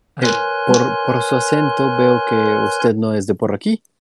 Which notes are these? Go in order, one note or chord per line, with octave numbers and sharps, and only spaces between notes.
A#4 B4 C#5 G#5 C6 F#6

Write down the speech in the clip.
Por, por su acento veo que usted no es de por aquí.